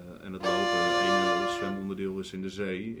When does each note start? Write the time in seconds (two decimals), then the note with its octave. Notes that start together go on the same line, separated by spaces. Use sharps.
0.42 F4 D5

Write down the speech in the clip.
en het lopen. De ene zwemonderdeel is in de zee.